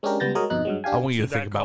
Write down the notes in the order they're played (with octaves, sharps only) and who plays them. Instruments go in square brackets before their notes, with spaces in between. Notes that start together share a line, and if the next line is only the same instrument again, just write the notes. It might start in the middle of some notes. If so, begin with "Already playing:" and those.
[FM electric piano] G#3 C#4 D4 G4 A#4
C#2 G3 B3 G6 A6 A#6
G#3 F#4 A#4 C#5 D#5
G1 F2 B2 D#4 F#6
G2 F#3 G#3
D4 G4 F5 G#5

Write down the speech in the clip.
I want you to think about.